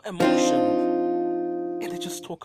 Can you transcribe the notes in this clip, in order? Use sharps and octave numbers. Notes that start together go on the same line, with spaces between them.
F3 C4 D4 D#4 F4